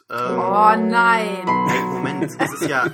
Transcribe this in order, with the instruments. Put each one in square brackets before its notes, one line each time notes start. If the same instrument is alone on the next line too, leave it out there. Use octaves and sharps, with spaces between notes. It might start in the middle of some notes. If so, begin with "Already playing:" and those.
[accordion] F#3 [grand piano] A#3 B3
[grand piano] B1 B3 A5 [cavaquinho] B5 C6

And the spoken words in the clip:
Ähm, oh nein! Ey, Moment, es ist ja.